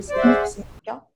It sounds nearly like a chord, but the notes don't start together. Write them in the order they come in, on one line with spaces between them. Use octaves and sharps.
D5 C5 E5 F#5 G#4